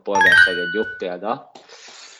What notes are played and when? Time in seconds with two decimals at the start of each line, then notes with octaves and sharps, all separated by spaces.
0.15 A5
0.21 G#6
0.26 A#6
0.32 G6
0.38 F#6